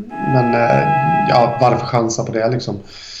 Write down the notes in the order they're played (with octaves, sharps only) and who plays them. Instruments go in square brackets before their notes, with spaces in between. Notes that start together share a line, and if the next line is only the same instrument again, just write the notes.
[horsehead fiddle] E5 G#5